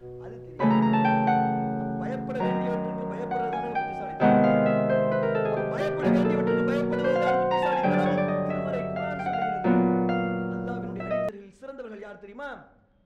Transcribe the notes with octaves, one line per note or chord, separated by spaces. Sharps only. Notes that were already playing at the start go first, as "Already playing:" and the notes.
Already playing: B2
F#2 C#3 E3 A3 B5
A#5
A#5
A5
G5
F#5
F#2 D#3 F#3 A#5
F#5
G#5
G5
C3 D#3 G#3 B3 F#5
F5
E5
C5
B4
A#4
A4
G#4
G4
G4
B2 F#3 A#3 G#4
A4
A#4
B4
C5
F5
F#5
A#5
A5
G#5
G2 D3 F#3 G5
D5
C#5
D5
D#5
E5
E5
F5
G5
F#5
F5
F#5
A#2 F#3 B3
F5
E5
D#5